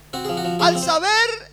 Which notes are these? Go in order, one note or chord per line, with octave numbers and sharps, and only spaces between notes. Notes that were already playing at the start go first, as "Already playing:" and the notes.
C4 F#4
F3 G#4
F#4
F3
F3 G#4
C4
C5